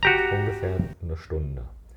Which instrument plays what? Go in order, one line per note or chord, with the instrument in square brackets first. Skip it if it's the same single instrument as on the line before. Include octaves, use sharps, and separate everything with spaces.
[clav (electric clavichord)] F#4 G4 A#5